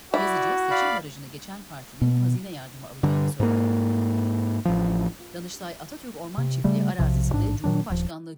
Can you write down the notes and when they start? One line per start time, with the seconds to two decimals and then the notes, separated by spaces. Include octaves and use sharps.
0.14 E4 F#4 D5
0.71 D5 F5 B5
2.01 B2
3.03 G2 D3
3.40 G#2 A#3
4.65 A1 F3
6.38 C3
6.64 C#3 G3 A3
6.99 B1 C3 F3
7.31 A1 G#2 D4
7.64 A#2 D#3 F#3 D4
7.90 D#1 F3